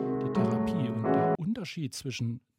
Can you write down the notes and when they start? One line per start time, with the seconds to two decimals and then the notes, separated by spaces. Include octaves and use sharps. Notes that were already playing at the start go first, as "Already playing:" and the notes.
Already playing: C3 D#3 G#3 C4 F#4
0.34 A2 F#3 A3
1.04 E3 G#3 C#4 F#4